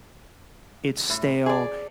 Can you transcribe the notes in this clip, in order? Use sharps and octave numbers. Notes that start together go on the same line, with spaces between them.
A2
G#4 D5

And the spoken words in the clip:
It's stale,